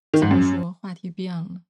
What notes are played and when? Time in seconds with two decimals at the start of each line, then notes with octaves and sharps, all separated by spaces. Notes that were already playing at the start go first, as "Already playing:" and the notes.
0.14 D#3
0.22 G#2
0.31 F#2